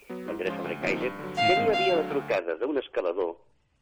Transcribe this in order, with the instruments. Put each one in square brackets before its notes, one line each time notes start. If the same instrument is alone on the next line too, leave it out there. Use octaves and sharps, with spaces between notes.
[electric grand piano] F#3 B3
G#2
F3 G#3 C#4 F4
D2
C3 F3 A#3 D#4
G2
D3 F#3
[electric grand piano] D#2 [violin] F5
[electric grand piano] D#3 G#3 C4 D#4
[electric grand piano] D2 [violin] F5
[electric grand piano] D3 F#3
D2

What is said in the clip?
d'Andrés Fabre Kaiser, Sí, que sí. hi havia la trucada d'un escalador